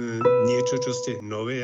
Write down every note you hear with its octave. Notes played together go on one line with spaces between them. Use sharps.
B4 E6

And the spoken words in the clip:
niečo, čo ste nové.